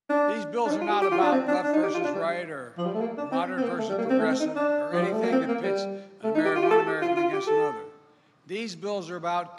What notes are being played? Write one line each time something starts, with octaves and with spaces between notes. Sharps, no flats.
D4
D4
D#4
F4
G4
G4
F4
D4
C4
D4
D4
D#4
G4
F4
D4
G3
F3
G3
A3
A#3
D4
C4
C4
A#3
A3
G3
A#3
C4
A3
C4
D#4
D4
F3
G3
A3
A#3
C4
A#3
G3
A3
D#4
G4
F4
G4
A4
G4
F4
F4
G4
A4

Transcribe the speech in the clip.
These bills are not about left versus right or moderate versus progressive or anything that pits an American, one American against another. These bills are about